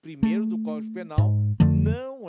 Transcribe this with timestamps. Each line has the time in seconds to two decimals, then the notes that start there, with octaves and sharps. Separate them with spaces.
0.23 A3
1.18 G#2
1.60 F2 D3 F3 A3